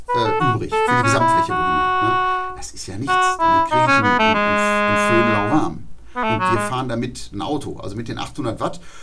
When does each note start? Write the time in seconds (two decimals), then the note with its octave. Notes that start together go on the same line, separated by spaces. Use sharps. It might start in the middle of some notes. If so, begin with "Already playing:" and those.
0.09 B4
0.25 A4
0.41 F#4
0.72 A4
0.88 B3
1.04 C#4
1.20 E4
1.51 F#4
3.09 F#4
3.40 E4
3.72 D#4
3.87 C#4
4.04 B3
4.19 A3
4.34 G#3
6.16 B3
6.24 A3
6.40 F#3
6.55 G#3